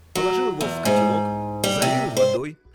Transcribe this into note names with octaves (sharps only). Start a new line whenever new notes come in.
F#3
E2
G#2
G3
C3
C5